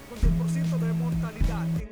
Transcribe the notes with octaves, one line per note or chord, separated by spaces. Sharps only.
E3
E3